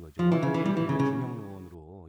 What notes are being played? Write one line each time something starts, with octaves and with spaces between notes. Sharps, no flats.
F3
E3
C#3
E3
G3
E3
C#3
C#3